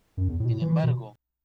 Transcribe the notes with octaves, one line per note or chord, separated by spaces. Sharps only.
F#2
E2
A2
B2
A2
E3
E3
B2